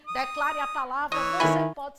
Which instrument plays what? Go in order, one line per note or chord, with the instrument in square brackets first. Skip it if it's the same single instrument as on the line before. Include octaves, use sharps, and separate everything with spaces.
[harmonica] D#6
[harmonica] E3 C#5 [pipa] D#5
[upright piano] D#3 E4 [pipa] B4 G#5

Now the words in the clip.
declare a palavra, você pode